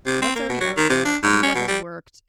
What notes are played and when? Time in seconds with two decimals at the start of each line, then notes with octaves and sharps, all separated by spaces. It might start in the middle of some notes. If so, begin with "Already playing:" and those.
0.06 C3
0.22 C4
0.35 A#3
0.49 B2
0.60 F#3
0.77 D#3
0.90 C3
1.05 D4
1.23 G#2
1.43 C#4
1.55 B2
1.68 G3